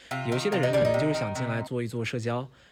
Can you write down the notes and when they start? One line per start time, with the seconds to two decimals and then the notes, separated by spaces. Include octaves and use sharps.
0.11 C3 F4
0.32 D#3
0.52 C3 F4
0.63 D#4
0.73 G3 D4
0.85 D#4
0.94 C3
1.14 D#3
1.35 C3